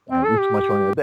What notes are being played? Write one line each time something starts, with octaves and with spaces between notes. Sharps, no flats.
C4
A4
G4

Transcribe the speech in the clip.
Yani 3 maç oynadı.